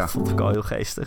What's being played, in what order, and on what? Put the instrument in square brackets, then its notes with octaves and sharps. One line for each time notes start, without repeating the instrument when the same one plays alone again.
[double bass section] G2 [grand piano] C3 F#3 A3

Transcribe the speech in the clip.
Dat vond ik al heel geestig.